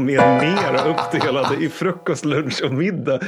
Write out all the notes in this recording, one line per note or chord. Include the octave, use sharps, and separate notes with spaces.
B4 D5 F5 G#5